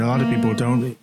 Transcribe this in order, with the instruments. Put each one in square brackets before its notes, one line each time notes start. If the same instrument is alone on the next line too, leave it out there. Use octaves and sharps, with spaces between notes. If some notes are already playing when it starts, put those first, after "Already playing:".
Already playing: [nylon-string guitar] E3
[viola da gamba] A#3